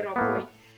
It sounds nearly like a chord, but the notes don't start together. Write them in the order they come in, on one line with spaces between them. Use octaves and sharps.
B3 A#3 A2